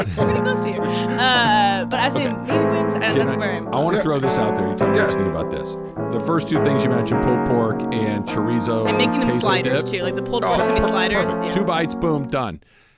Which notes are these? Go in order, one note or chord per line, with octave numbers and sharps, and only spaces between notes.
A#2 F3 G#3
A#2 F3 G#3
A#2 F3 A#3 D4
A#2 F3 A#3 D4
A2 E3 G#3 C4
A2 E3 G#3 C4
F#3 A3 D4
F#3 A3 D4
E3 G3 C4 E4
E3 G3 C4 E4
A2 E3 G#3 C#4
A2 E3 G#3 C#4
C#3 F#3 A#3 D#4
C#3 F#3 A#3 D#4
F3 A#3 D#4
F3 A#3 D#4
B2 G3 C4
B2 G3 C4
F3 A3 C#4
F3 A3 C#4
F#3 A#3 C#4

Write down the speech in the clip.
close to here. Uh, but I was saying maybe wings, and Can that's I, where I'm. I want to throw this out there. You tell me Yeah. what you think about this. The first two things you mentioned, pulled pork and chorizo, and making them queso sliders dip. too. Like the pulled pork is gonna be Per- sliders. Perfect. Yeah. Two bites, boom, done.